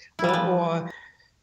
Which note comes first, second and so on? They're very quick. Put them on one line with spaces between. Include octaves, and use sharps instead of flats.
E4 G3 E3 F3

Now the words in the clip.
Och, och